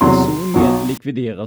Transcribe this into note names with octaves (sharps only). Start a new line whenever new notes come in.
E2 C3 F#3 C6
B1 B2 F#3